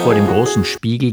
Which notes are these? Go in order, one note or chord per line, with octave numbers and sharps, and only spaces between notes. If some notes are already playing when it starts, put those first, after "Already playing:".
Already playing: F2 F3 B3 D#4
G#4
F#4
G#4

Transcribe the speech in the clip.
vor dem großen Spiegel,